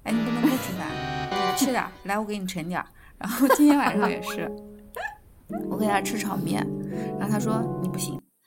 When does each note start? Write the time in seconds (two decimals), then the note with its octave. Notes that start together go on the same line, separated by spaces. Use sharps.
0.09 E3 G#3 A#3 D4
0.57 G#2 C3 B4 F5
0.76 D#4
0.89 D2 C3 F#4 D#5 G5
1.31 F#4 G4 B4 D5 F#5 C6
3.90 G#3 C#5
5.49 D#3 G3 A3 D#4 F4
5.73 C3 G#3 D4 G4 G#4 B4
6.32 D3 D#3 G3 C#4
6.91 A3 E4 F#4 B4
7.23 C#3 F#3 G#4
7.45 D#3 F3 C#4 F4 F#4 B4